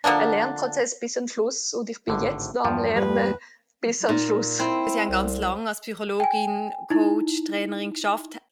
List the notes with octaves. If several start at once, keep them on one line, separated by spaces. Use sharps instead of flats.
D3 F3 A#3 D4
G#1 A2 D3
E2 G2 F3
G3 B4
A#2 D#4
C4 E4
C2
G5 G#5
D#4 E4